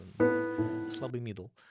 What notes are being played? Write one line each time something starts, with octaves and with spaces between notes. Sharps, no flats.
A2 B3
A2